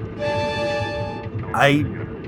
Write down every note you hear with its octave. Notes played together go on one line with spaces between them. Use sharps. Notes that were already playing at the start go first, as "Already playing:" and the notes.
D5 G#5 A5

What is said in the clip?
I